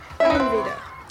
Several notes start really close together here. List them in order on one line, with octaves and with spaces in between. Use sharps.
E5 E4 D#4 B4 C4